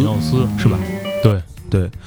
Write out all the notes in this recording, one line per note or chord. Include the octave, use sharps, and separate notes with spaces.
D#2
G#2
F#3
G3
D5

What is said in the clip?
司是吧？对对，